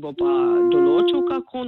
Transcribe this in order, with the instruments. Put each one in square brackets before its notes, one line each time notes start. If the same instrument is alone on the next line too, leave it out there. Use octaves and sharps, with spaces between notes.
[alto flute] F4